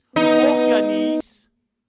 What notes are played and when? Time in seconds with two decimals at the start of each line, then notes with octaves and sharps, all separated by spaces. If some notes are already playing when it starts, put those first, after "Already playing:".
0.16 B3 D#4